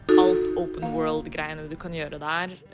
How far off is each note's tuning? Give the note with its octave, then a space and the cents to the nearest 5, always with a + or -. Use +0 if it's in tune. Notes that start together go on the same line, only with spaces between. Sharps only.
D#4 +10 F#4 -20 A4 +0
A#3 +0 F5 +5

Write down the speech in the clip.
Alt open world-greiene du kan gjøre der,